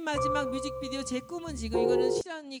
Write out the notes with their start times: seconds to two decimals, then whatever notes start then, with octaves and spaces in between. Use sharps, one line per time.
0.14 C2 C5 D6
1.48 D2
1.74 F4 F#4 G#4 A#4 C5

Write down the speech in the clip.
마지막 뮤직비디오 제 꿈은 지금 이거는 실현이